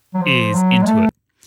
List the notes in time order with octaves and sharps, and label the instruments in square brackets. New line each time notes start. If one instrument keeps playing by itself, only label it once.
[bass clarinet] F#3
F3
F#3
G#3
A3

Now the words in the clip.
is into it.